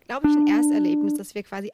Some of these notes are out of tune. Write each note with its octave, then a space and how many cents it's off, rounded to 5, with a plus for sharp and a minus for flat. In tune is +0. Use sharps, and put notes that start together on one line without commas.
D4 +15